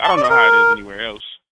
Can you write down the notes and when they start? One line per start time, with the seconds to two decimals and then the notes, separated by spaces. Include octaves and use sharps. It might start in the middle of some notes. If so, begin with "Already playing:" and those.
0.04 A5
0.10 C#6
0.17 D5
0.23 D#5
0.30 A#4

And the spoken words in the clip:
I don't know how it is anywhere else,